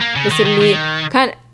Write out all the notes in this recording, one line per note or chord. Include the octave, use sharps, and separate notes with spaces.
A#3
C#3
D#3
D#3
D#3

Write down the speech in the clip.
بس اللي كان